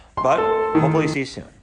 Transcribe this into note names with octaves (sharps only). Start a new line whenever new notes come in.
C6
A4
D#3